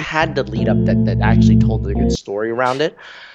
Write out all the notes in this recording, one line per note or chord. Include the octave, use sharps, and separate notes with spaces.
C2
A#2 F3 A3
C2
A#2 F3 A3
C2
C3 F3 A#3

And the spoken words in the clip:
had the lead up that, that actually told a good story around it.